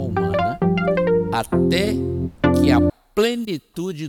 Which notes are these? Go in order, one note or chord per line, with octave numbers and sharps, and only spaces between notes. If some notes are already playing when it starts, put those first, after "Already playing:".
Already playing: G2 F3
G4 G5
D5
F4 F5
G2 F3 G4
F5
D5
C5
A#4
F2 C3 F3
F2 C3 F3 D4 D5